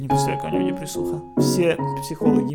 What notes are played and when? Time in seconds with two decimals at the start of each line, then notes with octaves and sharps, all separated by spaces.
0.10 C#3 G#5
0.52 F#3 C#4
0.95 F2
1.37 C#3 F#3 B3 D#4
1.78 C#3 A#5
2.21 G#3 B3